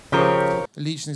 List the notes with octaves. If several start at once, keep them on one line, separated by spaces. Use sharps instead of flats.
C#3 F3 G4 A#4 C#5